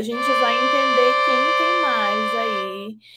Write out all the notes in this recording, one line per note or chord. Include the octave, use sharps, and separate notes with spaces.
C5 D5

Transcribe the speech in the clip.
gente vai entender quem tem mais aí.